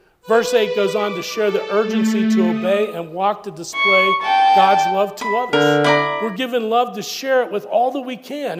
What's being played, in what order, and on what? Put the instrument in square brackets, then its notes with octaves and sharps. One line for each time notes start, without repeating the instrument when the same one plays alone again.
[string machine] B4
D6
A4
A3
D#6
[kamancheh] C#6
G5 A5
[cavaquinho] B5
[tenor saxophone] D3 [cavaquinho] A#4
[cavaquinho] E4 D5 A#5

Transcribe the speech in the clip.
Verse 8 goes on to share the urgency to obey and walk to display God's love to others. We're given love to share it with all that we can.